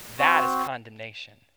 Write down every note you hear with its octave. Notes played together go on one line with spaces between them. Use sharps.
C4 F#4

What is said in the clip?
That is condemnation.